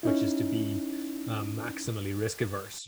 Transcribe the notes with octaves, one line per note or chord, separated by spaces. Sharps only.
C#4 D#4 E4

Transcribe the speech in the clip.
Which is to be um, maximally risk averse.